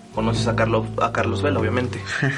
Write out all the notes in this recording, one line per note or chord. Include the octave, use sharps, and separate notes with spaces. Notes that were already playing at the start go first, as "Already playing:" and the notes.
A1
G2